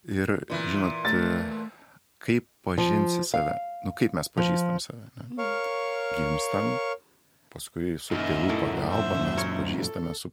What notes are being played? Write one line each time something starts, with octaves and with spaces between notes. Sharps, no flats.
A#2 E3
A3 A6
F3
F5
F3
A#4 C#5 F5 C#6
F#2 A#2 D#3 A#4 D#5 E5
A2 A3 A#3
C5 E5
A#4 C#5
A4